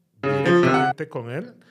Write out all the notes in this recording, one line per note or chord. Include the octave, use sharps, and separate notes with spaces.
C#3
F3
C3
F#5